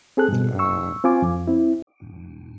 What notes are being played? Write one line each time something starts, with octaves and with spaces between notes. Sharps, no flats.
C4 G#4 A4 F#6
G2 B2
C#6 E6
C4 F4 G#5 D6
F2
C4 E4